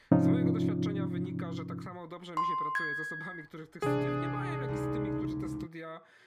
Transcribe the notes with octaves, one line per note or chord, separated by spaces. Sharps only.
G#2 C3 F3 C#4 D#4 F4
C6
G#6
A1 C3 D4 G#4
C#2 D#4